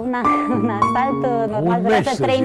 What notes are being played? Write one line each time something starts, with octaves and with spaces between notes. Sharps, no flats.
D4 D6
A2
A#3 C#6
C#3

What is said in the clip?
Una, un asalt uh, normal Un durează meci, să 3 zic.